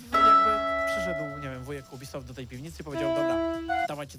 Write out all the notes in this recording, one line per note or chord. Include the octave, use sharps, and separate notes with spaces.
C#4 E5
E4
F5 F#5